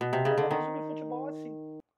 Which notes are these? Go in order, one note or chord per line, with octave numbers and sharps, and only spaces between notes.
B2
C3
C#3
D3
D#3